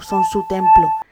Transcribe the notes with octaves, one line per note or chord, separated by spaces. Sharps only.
A5
A5